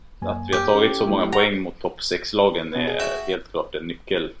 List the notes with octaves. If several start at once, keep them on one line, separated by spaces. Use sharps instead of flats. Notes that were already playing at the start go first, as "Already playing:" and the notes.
F#2 A#3 G#5
G4
C#4 A4
F#3 A3 E4
F#5 A#5 C#6
B2 B3
G#4
F#4 E5 G5